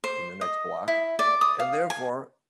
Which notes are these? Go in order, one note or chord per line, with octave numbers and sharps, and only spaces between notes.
C5
D#5
E4
D5
D#6
F5
G#5